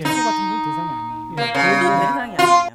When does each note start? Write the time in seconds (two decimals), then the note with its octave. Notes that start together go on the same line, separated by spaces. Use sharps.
0.05 D#4
1.37 A#3
1.54 C#3
2.39 F4